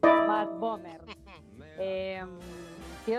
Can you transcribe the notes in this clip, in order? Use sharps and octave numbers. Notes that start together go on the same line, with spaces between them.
E4 D5 D#5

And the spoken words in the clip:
Matt Bomer. Eh, ¿Qué